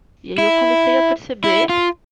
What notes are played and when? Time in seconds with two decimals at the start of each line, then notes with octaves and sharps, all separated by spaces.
0.38 E4
1.44 E4
1.69 F4